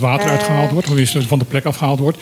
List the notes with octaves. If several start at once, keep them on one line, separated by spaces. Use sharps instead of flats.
G#3